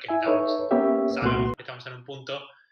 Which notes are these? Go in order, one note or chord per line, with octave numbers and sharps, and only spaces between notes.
E4 E5 G#5
D#4 A4 B4 C#5 E5
A#3 B3 C#4 G4 C#5 E5
C2 A#2 A3 B3 F#4 C6